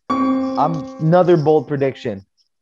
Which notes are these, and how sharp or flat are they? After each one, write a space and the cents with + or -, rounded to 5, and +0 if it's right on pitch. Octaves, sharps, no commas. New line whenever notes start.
C4 +15 C#6 +35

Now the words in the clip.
I'm another bold prediction.